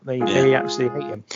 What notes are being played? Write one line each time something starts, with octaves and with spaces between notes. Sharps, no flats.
G#3 F4 G#4